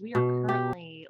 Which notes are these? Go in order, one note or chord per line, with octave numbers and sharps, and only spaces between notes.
B2
G4